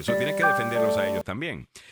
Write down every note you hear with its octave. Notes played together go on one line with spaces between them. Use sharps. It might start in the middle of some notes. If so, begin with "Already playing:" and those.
G3 D5
G5 D6 G6
A3 D5